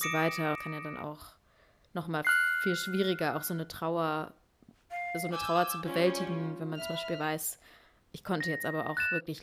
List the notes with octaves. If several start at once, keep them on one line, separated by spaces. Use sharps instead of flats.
D6 D#6 A#6 C#7 D7 E7
F6 F#6 C7
F5
G#5 D6 E6 G6
G3 C#4 F4
E5 B5 F6
A#6
F#6 A6 E7